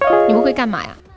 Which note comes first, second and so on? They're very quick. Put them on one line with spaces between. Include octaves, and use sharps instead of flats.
C#5 F5 D#5 F4 G#4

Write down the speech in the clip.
你们会干嘛呀？